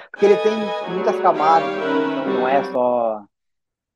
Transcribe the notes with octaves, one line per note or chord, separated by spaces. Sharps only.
A4 B4 D#5 G#5
F#3 G3 A3 G#4
D#3 G3 G4 C#5 F5 G5
D#3 C#4 A#4 B4 E5
F#3 G3 C4 F#4